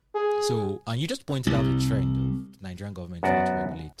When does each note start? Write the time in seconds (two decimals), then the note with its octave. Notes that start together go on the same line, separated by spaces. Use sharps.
0.15 G#4
1.47 C2
3.23 F#2 B3 F#4 D5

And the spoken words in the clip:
So, and you just pointed out a trend of the Nigerian government trying to regulate